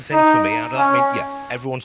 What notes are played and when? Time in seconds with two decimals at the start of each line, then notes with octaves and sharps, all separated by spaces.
0.13 D#4
0.77 C#4